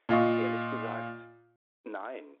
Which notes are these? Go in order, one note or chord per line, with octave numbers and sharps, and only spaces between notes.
A#2 F4 D#5 C#6